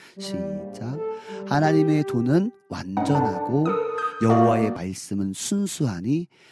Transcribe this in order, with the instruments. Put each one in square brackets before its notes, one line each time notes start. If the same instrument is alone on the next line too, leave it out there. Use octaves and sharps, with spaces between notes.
[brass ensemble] G3
A#1
A4
G3
G4
[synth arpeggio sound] G2 C#4 D#4 F#5
D3 D4
A4 A#4 D#6
D#6 G6
A3 A#3 F#4 D5